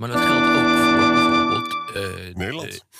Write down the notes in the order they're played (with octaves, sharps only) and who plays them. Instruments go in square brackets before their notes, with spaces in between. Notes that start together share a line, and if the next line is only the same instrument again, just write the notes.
[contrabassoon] E2 [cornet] D4 [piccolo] D6